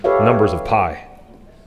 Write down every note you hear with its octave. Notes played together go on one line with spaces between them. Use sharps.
G4 A4 B4 C#5 E5 F5